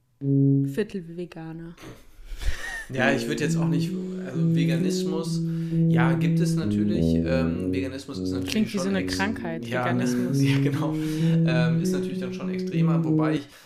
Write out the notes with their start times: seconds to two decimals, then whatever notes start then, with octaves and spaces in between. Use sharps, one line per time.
0.22 C#3
2.97 A#2
3.42 E3
3.87 F#3
4.34 E3
4.79 F#3
5.25 E3
5.71 E3
6.16 E3
6.62 G#2
6.94 E2
7.24 E2
7.55 F#2
8.14 F#2
8.91 F#2
9.37 A#2
9.83 B2
10.28 C#3
10.74 D#3
11.20 E3
11.50 E3
11.82 F#3
12.12 F#3
12.42 F#3
12.73 E3
13.04 D#3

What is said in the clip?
Viertel-Veganer. Ja, ich würde jetzt auch nicht, also Veganismus ja, gibt es natürlich. Ähm, Veganismus ist natürlich. Klingt wie so eine Krankheit, ja, ne? Veganismus. Ne? Ja, genau. Ähm, ist natürlich dann schon extremer, wobei ich